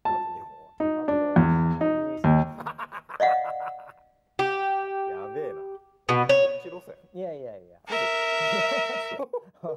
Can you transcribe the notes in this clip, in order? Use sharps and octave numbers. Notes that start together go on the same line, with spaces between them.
A5
D#4
D4
E2
D#4
D#2
D5 D#5 F5 F#5
G4
B2
C#5
A#4 E5